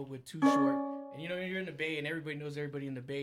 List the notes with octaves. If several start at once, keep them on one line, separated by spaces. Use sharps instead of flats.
C#4 D5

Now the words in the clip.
with Too Short." And you know, you're in the Bay, and everybody knows everybody in the Bay.